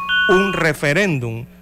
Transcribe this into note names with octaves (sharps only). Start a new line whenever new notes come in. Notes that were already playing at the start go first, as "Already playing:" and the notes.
Already playing: C#6
F#6 F7 G7
C#6